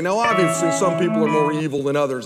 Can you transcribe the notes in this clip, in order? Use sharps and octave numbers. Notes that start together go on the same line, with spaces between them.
D5
E3 C#5 E5
C#4
E3
A3
E3 B4 D5